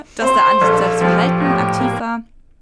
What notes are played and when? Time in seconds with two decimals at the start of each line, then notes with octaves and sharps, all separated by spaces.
0.22 C4 C5
0.62 A#1 A4
1.00 F3 G4
1.40 A2 G4
1.80 A#3